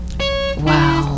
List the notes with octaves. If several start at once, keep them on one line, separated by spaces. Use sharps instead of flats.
C#5
E4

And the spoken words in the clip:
Wow.